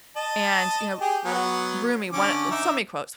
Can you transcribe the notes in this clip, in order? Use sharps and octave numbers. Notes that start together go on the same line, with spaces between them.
D#5 A5
G4 G#4
F#3 B3
D3 C#4 D6
D#4 E5 D6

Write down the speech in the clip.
And, you know, Rumi, one so many quotes.